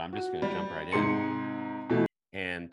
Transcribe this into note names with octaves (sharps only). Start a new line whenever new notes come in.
F#4
G3
G#2 C3 G#4 C6 C#7
B2 E3 A3